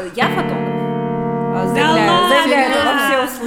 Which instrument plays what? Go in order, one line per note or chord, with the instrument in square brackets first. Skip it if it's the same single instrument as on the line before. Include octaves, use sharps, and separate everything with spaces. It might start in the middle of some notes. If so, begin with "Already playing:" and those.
[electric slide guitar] D3 F#3 A3 [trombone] A#3